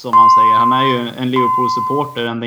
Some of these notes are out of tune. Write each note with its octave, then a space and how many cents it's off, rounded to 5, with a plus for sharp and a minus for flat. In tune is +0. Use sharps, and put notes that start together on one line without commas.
C6 -10
C6 -35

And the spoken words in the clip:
som man säger. Han är ju en Liverpool-supporter ända